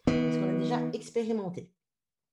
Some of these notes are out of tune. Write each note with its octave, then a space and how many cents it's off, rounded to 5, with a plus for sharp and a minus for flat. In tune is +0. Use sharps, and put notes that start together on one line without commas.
D#3 +45 B3 -15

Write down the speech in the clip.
parce qu'on a déjà expérimenté.